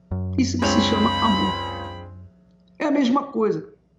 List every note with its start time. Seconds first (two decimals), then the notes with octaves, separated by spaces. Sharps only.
0.11 F#2
0.62 C#2 G#3 C4 D4 C#5 B5 F7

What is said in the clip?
Isso que se chama amor. É a mesma coisa.